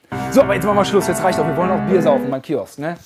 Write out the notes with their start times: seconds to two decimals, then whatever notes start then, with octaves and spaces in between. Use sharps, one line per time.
0.12 C2
0.41 C2
0.71 C2
1.01 A3
1.32 C2
1.61 G#3
1.91 B3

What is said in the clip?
So, aber jetzt machen wir Schluss. Jetzt reicht auch. Wir wollen auch Bier saufen beim Kiosk, ne?